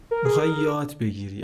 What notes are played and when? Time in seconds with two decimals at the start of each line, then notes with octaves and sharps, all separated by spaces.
0.11 A#4
0.25 G#4
0.39 A#4